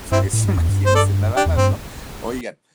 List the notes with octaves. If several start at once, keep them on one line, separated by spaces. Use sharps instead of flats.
G2 C4 E4
A2
G2
E2
G2
C5
A4 D5
D4 G4
E2
G2 C4